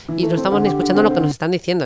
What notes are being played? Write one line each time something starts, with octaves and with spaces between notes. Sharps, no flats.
E3
A3
C4
D3
G4
D3
C4
D3